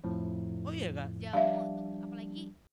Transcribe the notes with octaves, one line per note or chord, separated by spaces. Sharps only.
F2 A2 F3
F3 G3 D4 E5 F5